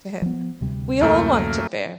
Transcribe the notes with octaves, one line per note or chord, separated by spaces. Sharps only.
F3 B3
D2 C3 G3
F#2 A3 A#3